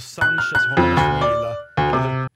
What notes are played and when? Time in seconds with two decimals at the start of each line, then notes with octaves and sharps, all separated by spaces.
0.21 F#6
0.38 F6
0.55 F#6
0.77 F2
0.97 D2
1.21 D5
1.77 D2
1.93 C3